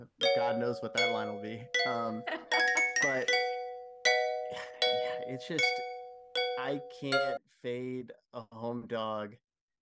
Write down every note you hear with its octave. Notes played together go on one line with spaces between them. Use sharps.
A#4 C#5 F#5
B4 F5 C#7
B4 F5 B6
B4 F#5 A#6
G#6
A#6
C#7
A#6
B6
B4 F#5 B6
B4 D#5 F#5 B6
B4 D#5 F#5
B4 F#5 C#7
B4 F#5
G#4 C#5 F5 F6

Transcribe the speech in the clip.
God knows what that line will be. Um, but yeah, it's just I can't fade a home dog